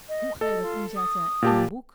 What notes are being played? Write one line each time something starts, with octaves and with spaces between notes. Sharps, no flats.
D#5
A4 D#5
F4
D#6
A#2 G4 A5